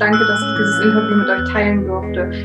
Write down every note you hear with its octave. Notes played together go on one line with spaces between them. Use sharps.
E6 F#6